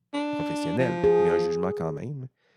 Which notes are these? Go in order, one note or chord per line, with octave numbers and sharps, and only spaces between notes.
D4
F3
G#4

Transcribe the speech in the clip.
professionnel, mais un jugement quand même.